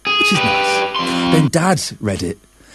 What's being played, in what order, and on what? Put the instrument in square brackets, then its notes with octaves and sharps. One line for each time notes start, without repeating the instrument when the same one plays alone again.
[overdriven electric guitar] G#4
G4 B4
F2 C6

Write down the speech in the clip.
which is nice. Then Dad read it.